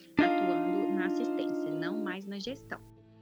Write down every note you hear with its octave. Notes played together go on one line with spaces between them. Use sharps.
D4 D#4 F4 F5